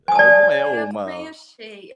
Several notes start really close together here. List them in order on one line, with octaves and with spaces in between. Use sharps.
G#5 D#6 A5 D5